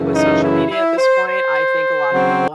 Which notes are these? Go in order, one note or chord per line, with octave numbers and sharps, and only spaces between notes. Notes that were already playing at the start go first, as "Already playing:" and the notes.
Already playing: F#2 C#3 E3 A3
D#4
E4
E4
C5
C5
C#3 F#3 C4